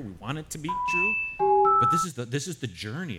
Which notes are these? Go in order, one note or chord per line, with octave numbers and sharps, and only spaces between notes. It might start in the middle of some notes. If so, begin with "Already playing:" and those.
B5
E7
G4 G#5
E6